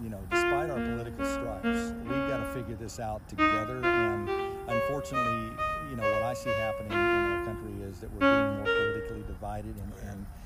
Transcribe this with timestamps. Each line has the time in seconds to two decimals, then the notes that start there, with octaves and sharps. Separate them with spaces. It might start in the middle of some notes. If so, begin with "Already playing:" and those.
0.31 F4
0.75 A#3
1.19 C#4
1.63 A#3
2.07 C#4
3.39 D#4
3.83 F4
4.27 G4
4.70 C#5
5.14 D#5
5.58 D#5
6.02 C#5
6.46 C#5
6.90 F4
8.22 C#4
8.65 A#4